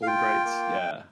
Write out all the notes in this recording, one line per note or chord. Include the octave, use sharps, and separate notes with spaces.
F5
F4 G5
A#3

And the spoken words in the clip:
All the greats. Yeah.